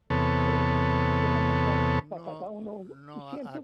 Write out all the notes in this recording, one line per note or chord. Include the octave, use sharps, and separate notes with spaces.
E2 C3 B3 A4 C#5